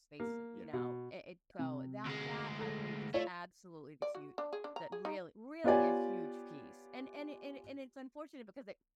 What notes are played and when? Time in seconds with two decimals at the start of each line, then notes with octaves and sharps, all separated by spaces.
0.20 A#3
0.73 B2
1.59 C3
2.05 D2 G#3
2.59 A4
3.14 A3 F4 C#5
4.02 D5
4.15 F#4
4.38 D4
4.53 G#4
4.64 D4
4.76 A#5
4.92 G#4
5.05 D#4
5.64 B3 F4 G4 C#5 D5 G#5